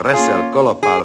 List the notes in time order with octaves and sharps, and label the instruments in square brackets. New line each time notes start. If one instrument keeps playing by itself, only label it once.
[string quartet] A#3 C#4 F4 [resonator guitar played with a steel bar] G#4
[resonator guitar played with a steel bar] G#4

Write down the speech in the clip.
reszel, kalapál,